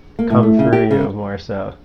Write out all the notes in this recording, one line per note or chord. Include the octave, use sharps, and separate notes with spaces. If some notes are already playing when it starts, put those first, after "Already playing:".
A#3
A2
A3
C#3
G4
C#3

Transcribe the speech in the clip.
come through you more so.